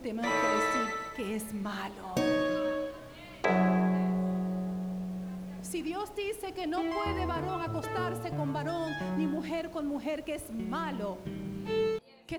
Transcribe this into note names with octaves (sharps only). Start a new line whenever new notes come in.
A2 D#3 A4 D5 B5 B6
D#4 C#5
C2 F#2 F#3 E4 G#4
E4
C6
E2
D3
E6
A2
A4
A#2
D3
A6
G#5
F#3
F#3
A1 D#3 G3
A4